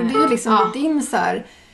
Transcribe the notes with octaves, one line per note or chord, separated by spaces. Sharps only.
A4
A4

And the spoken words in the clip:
Och det är ju liksom Ja. din så här,